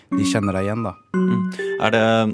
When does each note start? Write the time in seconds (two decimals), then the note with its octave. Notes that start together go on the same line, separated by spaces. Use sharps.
0.11 F#3 C#4 C#6
0.43 D#6
1.14 F#3 C6 F#6
1.59 G4 A6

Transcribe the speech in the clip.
de kjenner deg igjen, da. Mm. Det,